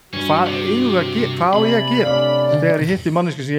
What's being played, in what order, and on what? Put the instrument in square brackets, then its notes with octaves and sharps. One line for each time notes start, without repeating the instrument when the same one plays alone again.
[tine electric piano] G2 [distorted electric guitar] C#4 [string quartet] F#4
[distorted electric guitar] C3
[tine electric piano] C3 [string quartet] A#3 D5 G#5 [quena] E5 [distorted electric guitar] B5
[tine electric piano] C3 F5 [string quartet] A3 C#4 D4 [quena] D5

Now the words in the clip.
Hvað eigum við að gera, hvað á ég að gera þegar ég hitti manneski sem